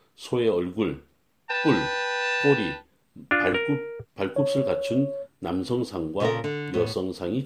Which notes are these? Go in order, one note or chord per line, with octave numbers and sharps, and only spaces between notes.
B4 G5 A5
D4 F4
A#4
C#5
A#2 C#3 E4 A4 A#4
D3
A2 B3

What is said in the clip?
소의 얼굴, 뿔, 꼬리, 발굽, 발굽을 갖춘 남성상과 여성상이